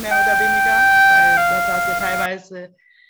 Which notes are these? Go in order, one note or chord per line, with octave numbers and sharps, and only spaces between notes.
G5
F5
F5